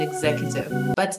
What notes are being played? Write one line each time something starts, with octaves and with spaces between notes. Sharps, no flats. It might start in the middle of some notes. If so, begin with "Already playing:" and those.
Already playing: F#4 F#5
B2 A3 C#4
C#3 G3 B3 F#4 F#5